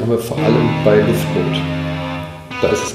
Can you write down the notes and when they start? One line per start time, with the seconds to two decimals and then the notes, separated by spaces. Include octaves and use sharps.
0.37 F2 D#3
2.51 B3